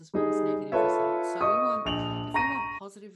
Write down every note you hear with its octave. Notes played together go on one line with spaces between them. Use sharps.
G3 D#4 G#4
F4 A4 B4 C#5 E5
D#5 C#6 D#6
A#1 F7 F#7
A#5 C#6 A#6 D#7